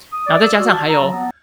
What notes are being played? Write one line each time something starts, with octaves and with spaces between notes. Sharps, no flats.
D#6
D5
E6
F#4
A5
A#5
F#3
B3